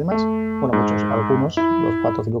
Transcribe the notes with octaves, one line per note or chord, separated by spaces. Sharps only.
A3
G#2
E4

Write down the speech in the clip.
demás. Bueno, muchos, algunos, los cuatro o cinco